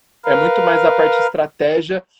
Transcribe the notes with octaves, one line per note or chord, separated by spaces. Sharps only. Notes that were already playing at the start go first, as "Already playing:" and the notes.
A#4 B4 F5